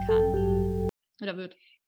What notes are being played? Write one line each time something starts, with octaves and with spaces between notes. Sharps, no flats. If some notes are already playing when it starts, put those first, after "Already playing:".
Already playing: A1 G2 F#3 G5
A4
A1 G2 F#3 G4